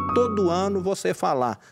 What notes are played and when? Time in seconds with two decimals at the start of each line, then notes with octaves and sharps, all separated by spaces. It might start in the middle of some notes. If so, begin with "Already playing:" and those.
Already playing: F#2 D3 F#3 B3 C#6 E6
0.09 D#6